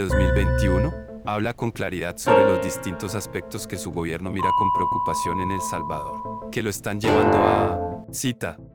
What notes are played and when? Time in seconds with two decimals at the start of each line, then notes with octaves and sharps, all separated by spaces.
0.09 C2 B2 C5 B5 F#6 A6
2.26 C4 C#4 A#4 A5
4.39 B5 C6
7.04 G1 F2 D4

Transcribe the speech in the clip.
2021, habla con claridad sobre los distintos aspectos que su gobierno mira con preocupación en El Salvador, que lo están llevando a, cita,